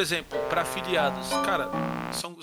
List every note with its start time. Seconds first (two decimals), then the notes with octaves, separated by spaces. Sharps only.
0.32 C3 A4 A#4 D5
0.98 F#3 G#5
1.31 C#4 C#5 E5 A5 C6 D6
1.72 B1 E3 A#3 D#4